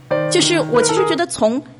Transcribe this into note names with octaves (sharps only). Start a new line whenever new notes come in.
D#3 C5 D5
D#3
D#3 B4
A#4
A4
G#4 A#4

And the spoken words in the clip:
就是我其实觉得从